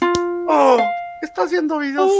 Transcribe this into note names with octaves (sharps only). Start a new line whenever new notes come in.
F4
F5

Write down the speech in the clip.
Oh, está haciendo videos oh.